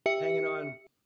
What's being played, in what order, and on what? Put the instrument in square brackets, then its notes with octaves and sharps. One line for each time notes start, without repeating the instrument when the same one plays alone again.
[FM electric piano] G4 E5 C#7